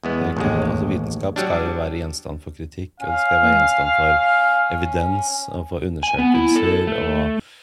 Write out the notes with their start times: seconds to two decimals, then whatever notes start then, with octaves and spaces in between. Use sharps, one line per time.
0.03 E2 G#3 B3
0.37 A1 D#2 G#3
1.36 F#3 G3 D4
3.00 C#4 F5
6.03 G#5
6.18 B3
6.34 E4
6.56 A4
6.87 A3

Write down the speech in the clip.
Det er ikke, altså Vitenskap skal jo være gjenstand for kritikk, og det skal være gjenstand for evidens og for undersøkelser, og,